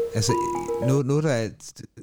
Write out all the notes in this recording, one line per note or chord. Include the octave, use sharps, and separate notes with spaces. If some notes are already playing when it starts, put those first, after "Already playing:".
Already playing: A#4
F4 B5
G#5
A#4
D5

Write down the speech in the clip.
Altså, noget, noget der er,